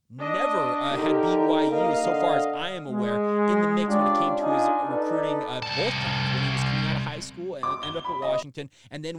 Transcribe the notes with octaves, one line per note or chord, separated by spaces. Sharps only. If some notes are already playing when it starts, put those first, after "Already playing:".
D4 D#5
D3 D#4 G4 A#4
A#3 D#5 F5
D3
G#3
C#4 D4 F4 G4 D5
D4 D#4 F4 D#5 G#5
D#4 A4 B4 D5
C2 A5
D6
G7
B5
D#5